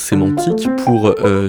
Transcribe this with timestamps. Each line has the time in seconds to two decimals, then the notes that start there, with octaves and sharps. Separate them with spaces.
0.12 D3
0.37 F4
0.50 A3
0.65 C4
0.87 G5
1.04 A4
1.23 B4